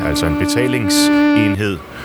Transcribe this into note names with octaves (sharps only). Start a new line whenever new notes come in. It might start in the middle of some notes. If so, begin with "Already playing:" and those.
Already playing: D4
D4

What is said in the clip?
altså en betalingsenhed,